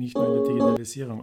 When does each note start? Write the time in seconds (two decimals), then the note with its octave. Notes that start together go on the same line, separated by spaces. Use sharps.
0.15 A#3 C#4 G#4 C#5
0.60 A#3 C#4 G#4 C#5